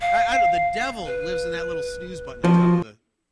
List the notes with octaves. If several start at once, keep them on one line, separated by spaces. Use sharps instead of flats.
F5
B4
F3 F#4